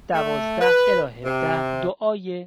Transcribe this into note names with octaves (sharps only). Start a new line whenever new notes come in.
A3
B4
C3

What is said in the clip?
دوازده الی هفده دعای